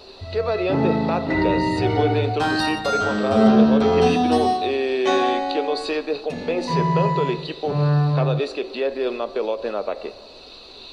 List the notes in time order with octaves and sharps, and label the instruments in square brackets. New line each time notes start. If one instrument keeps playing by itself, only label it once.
[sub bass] F2 [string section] E5
[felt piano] C#3 E3 A3
[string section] A#1 F#2 A#5 [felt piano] C3 D#4 B6
[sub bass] A2 [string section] D4 A#4 F#5
[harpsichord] D#3
A#5
F5
G#2
A2
D2
F2
B3
F#4
C#4 F#4
[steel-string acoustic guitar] F#2 B3 D4
[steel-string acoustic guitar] D3 E3 F#3 [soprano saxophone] B5
[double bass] D3